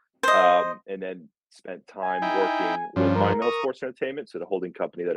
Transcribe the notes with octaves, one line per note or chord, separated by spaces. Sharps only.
C5 D#5
G#5
D#4 E4 G5
G2 F3 C#4
A#4
A#5 C#6 D#6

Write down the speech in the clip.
um, and then spent time working with Monumental Sports Entertainment, so the holding company that